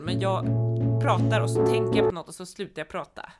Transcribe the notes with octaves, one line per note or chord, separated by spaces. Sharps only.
A#2 A3 C#4
A#2 A3 C#4
A#2 A3 C#4
A#2 A3 C#4
A3 C#4 F#4 A4
A3 C#4 F#4 A4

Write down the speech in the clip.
Men jag pratar och så tänker jag på något och så slutar jag prata.